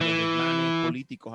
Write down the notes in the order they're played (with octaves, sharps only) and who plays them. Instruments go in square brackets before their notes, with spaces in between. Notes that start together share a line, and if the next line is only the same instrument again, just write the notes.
[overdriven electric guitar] E3